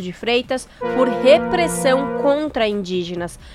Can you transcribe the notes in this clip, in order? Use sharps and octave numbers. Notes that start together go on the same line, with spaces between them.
F3 A#3 A#4 B4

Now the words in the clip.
de Freitas, por repressão contra indígenas.